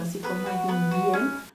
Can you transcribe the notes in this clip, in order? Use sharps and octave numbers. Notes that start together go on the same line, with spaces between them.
B3 B4
F#4
B3 B4
F#4
C#4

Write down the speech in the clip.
así como hay un bien,